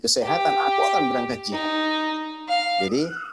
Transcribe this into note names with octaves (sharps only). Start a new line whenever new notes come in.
G4
D#4
F5